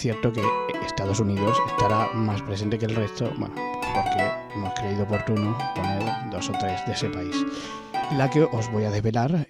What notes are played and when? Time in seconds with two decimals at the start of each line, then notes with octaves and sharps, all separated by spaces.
0.12 A3
0.38 C#5
0.42 F#3 B4
0.74 E4
1.05 C#4
1.36 E3 B4
1.47 C#5
1.56 B4
1.67 B3 C#5
1.78 B4
1.90 C#5
1.99 G3 D5
2.31 C#3
2.62 A3
2.93 F#3
3.25 D3
3.56 B3
3.82 F#3 A5
3.95 G5
4.06 F#5
4.18 B2 E5
4.50 B3
4.65 F#5
4.82 G3
5.12 A2 E5
5.36 D5
5.44 B3
5.60 G5
5.76 E3
5.84 G5
6.00 A5
6.06 A2 G5
6.37 C#4
6.54 F#5
6.69 G3
7.01 D3
7.32 C#4
7.64 A3
7.94 B2 G5
8.03 F#5
8.11 G5
8.26 B3
8.57 G3